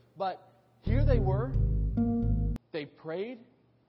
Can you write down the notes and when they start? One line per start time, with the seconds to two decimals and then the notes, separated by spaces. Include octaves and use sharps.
0.87 D1
1.14 C3
1.54 G#1
1.97 A#3
2.22 G#1